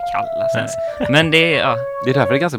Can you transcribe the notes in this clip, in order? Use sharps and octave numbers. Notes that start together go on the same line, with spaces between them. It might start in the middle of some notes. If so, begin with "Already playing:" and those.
Already playing: F5
E5
D5
D5
C#5
C#5
C#5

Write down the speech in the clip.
kallas ens. Men det är, ja, Det är därför det är ganska